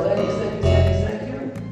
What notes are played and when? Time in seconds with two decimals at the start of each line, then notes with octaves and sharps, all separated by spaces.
0.17 D#2
0.63 F1 C3 F#3